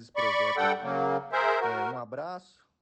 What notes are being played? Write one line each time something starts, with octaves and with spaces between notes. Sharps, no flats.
D5 B5 C#6
G2 G3 A4 F#5 G5
C#3 F#3 A#3
G#4 A#4 C5 E5
F#4 A#4